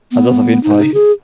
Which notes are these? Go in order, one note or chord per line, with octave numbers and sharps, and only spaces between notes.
B3
D#4
G#4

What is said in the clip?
Also das auf jeden Fall. Also